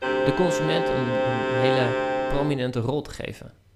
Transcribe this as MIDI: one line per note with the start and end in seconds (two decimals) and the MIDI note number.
0.02 2.55 38
0.02 2.55 48
0.02 2.55 60
0.02 2.55 67
0.02 2.55 72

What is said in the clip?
de consument een, een, een hele prominente rol te geven.